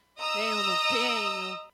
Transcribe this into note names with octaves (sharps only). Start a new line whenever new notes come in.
D#5 A#5 D#6 E6